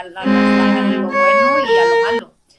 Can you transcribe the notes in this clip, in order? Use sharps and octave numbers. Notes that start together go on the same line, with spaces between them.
G#3 C4
C#5
A#4